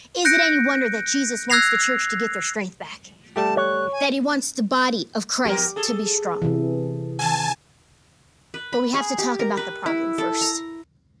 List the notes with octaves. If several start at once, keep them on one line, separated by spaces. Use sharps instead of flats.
F#6 G6 A#6 C#7 D7
E6 F#6 G#6 A#6 C7 F7
G3 A3 G4 A5
C#5 F#6
G#5
F3 B3 G4 A#4
G#4 A4
C3 E3
D#3 G#5 A5
B4
B5
G#4
G4
A#4
B4
E4
A4
A#5